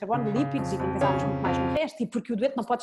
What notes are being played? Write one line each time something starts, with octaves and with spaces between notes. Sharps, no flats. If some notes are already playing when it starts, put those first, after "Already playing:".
C#3
C#3
F2
F2
C#3 C#4
C#3
F2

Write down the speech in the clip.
carbono, lípidos, e não pensávamos muito mais no resto, e porque o doente não pode